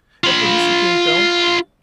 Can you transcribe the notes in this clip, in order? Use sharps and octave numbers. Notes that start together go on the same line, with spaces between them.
F4 B5